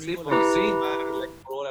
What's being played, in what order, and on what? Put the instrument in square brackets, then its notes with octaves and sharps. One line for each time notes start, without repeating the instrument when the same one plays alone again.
[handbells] E4 G4 B4 A#5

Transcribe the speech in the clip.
Sí, amigos. la pues, sí. del bar, la hora,